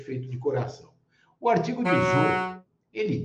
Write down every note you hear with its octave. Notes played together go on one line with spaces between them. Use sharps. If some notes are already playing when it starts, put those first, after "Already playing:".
F#3